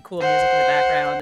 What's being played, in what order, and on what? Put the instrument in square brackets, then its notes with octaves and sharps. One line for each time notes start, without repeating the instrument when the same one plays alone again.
[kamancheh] C5 F#5